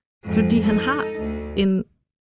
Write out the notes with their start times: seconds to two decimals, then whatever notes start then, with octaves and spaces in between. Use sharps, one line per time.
0.24 F2 G#2
0.63 D#4 A4
1.18 D2